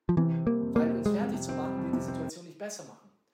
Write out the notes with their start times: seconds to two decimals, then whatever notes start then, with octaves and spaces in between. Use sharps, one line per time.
0.09 F3
0.17 C3 E3
0.32 C4
0.47 G3 A#3
0.61 F2
0.76 C3 A#3
0.91 C4
1.05 G3 G#3
1.20 F2
1.34 C3
1.49 C4
1.64 G3
1.78 F2
1.93 C3
2.08 C4